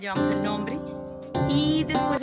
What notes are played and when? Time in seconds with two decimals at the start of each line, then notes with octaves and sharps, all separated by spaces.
0.15 F2 D3 G3 C4 D4
1.35 E1 D2 C#3 F3 C4 D4
1.95 C4 D4